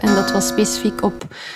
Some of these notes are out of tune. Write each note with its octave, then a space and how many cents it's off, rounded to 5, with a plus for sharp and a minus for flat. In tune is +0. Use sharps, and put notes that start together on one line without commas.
B3 +5 F4 -15 C#5 +5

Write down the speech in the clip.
En dat was specifiek op